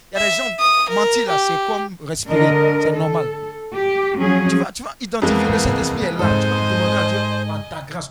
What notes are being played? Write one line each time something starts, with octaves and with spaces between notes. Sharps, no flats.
E5
D#6
A#4
G4
D3 A#4 D#5
A4
G4
F3 F#3 C#4 G#4
F2 E3 G#3 A#3 B3
G#2 A4 C5 D#5 G#5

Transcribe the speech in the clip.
Il y a des gens mentir là, c'est comme respirer. C'est normal. Tu vas, tu vas identifier, le Saint-Esprit est là. Tu vas demander à Dieu, par ta grâce,